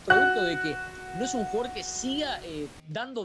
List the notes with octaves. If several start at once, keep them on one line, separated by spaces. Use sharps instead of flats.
F#4 F#6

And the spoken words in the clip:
producto de que no es un jugador que siga eh, dando